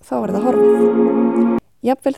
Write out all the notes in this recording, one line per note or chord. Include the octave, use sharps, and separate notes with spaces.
F3 A#3 C#4 G#4